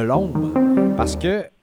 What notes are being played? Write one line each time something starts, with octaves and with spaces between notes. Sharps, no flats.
D#2
D#3
C4
G3
D#2